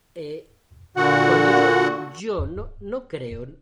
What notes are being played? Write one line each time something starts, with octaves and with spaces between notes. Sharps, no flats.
A#2 D3 F#4 F#5